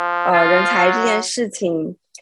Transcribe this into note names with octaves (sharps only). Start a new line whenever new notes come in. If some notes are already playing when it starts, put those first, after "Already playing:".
Already playing: F3
F3 F4
F#3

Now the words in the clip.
呃人才这件事情，